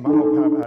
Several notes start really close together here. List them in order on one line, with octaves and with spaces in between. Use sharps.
D4 A4 D#4